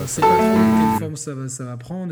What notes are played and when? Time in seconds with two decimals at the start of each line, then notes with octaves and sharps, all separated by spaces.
0.22 F#3 A4 A5
0.39 A3
0.55 A2
0.72 A2